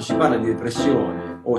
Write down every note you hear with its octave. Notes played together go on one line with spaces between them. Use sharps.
F2 E3 A3 C4 E4
F2 E3 A3 C4 E4